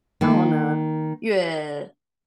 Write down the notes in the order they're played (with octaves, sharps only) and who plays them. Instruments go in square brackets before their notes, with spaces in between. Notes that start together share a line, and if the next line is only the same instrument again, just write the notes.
[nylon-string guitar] D#3 A#3 D#4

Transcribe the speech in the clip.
然嗯。后呢，越